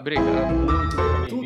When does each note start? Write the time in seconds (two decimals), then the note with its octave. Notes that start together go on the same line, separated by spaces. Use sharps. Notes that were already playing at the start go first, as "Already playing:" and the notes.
0.16 A1 G3 A3 C4 E4 G#4
0.49 B1 E3
0.68 A1 D#2 A3 D6 E6 A#6
0.98 E2 F#4 A4 C5